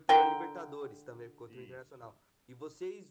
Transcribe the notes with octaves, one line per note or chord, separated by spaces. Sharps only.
D3 A#4 F#5 G5